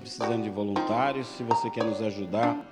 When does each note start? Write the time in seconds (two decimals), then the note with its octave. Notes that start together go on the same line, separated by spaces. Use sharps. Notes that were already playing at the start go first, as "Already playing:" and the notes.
0.21 F#4 G4 D5
0.76 C4 D#4 F4
1.51 A#5
1.80 C#5 D5
2.43 D4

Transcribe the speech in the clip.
precisando de voluntários. Se você quer nos ajudar